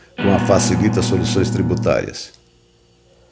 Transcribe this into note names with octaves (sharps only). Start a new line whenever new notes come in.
A#2 D#3 G3 B3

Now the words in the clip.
com a Facilita Soluções Tributárias?